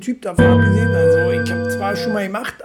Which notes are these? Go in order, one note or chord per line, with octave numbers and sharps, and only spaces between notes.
G2 E3 A#3 B4 G6